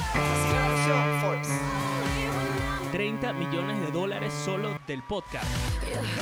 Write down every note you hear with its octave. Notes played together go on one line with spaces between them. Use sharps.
D3
C#3
C#3
D3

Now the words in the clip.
Así lo anunció Forbes. lonely when I'm 30 millones de dólares solo del podcast.